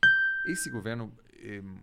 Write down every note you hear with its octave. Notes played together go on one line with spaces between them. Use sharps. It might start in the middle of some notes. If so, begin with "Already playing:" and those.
G6